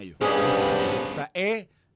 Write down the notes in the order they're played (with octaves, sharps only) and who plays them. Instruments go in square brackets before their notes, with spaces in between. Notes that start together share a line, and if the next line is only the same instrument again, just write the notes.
[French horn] G2 [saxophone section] F3 D4 C5 [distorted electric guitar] B3 C#4 [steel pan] G#4